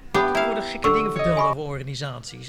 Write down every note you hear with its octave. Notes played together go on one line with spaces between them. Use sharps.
B3 G4 F#5 A5 B5
E4 F5 A#5
D3 C#6 E6
C#5 D#5
G#5 B5 C#6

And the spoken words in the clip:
er worden gekke dingen verteld over organisaties.